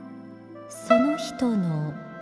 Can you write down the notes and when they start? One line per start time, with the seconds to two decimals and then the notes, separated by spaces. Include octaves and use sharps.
0.90 E5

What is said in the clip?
その人の